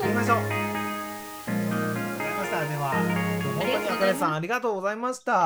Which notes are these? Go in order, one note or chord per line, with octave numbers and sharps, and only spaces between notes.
G#2 G#3 F4 A#4
C#4 F4
D#4 G#4
D#4 G#4
A#2 F3 G#3 C#4 F4
A#3 D#4
C#4 F4
D#4 G#4
F4 A#4
G#2 F3 G#3 A#4 D#5
A#4
G#4 C#5
G#4 C#5
F4 A#4
D#4 G#4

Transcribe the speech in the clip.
やりましょう。ありがとうございました。では、今日本当にあかねさんありがとうございました。